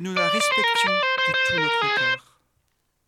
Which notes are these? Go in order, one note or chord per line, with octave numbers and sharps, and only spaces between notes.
D5
D5
C5
A#4
A#4
D5
C5
C5
C5
A#4
G#4
C5